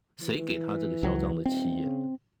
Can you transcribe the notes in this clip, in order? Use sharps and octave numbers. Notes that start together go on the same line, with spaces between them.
E3
C#2 F#3
D#1 C4
C#3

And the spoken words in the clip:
谁给他这个嚣张的气焰？